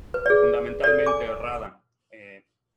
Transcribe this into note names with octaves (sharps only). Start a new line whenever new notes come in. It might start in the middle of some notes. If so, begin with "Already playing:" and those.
B4
G#4 D5
A4 D5
G#5 D6